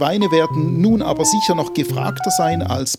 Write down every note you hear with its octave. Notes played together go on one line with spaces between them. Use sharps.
B5
C3
B1
D#4
A5
F4
C3
F6
F#5
F#5
F#2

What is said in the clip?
Weine werden nun aber sicher noch gefragter sein als